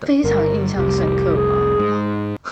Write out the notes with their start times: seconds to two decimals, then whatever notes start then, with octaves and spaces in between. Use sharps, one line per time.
0.24 G1 A#4
0.77 F1 C2 G4
1.37 G#4
1.80 G#2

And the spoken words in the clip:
非常印象深刻吗？哇！